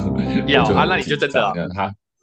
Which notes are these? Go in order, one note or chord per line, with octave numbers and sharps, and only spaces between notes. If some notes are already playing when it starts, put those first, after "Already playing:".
Already playing: C2 A#3 A#4
C3
C4
D2
D3
G3 A#4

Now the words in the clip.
要啊，那你就真的他，